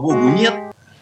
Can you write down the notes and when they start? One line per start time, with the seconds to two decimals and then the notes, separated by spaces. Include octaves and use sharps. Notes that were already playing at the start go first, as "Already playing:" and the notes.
0.10 G#3 F#4
0.27 G4